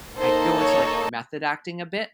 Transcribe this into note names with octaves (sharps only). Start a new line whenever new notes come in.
A#3 D#4 A4 C5
C#5